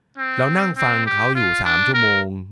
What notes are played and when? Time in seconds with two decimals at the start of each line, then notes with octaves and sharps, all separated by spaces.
0.18 C4
0.76 C4
1.06 G4
1.35 F4
1.65 D4
1.94 A#4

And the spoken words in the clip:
เรานั่งฟังเขาอยู่ 3 ชั่วโมง